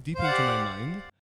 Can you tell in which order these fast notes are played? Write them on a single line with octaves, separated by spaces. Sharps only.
C5 F5 F#5 D5 G4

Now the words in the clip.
deep into my mind